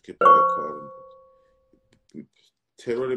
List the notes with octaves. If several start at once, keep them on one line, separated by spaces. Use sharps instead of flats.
B4 C5 C#6